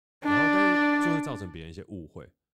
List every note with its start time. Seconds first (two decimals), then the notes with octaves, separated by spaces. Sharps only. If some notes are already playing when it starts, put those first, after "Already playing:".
0.24 D4 D5